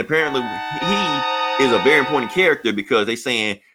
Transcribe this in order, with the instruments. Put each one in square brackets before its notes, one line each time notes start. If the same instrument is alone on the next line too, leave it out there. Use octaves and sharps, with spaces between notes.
[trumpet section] D#4 F#5 A5
[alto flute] C5 [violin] A#5 D#6